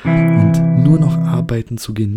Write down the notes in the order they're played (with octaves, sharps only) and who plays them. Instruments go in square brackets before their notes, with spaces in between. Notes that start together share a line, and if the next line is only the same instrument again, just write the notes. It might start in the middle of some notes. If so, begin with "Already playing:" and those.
[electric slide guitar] C3 E3 E4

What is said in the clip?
und nur noch arbeiten zu gehen,